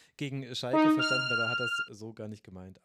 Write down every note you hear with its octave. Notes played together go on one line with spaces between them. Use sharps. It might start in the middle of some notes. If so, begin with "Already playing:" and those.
D#4
F6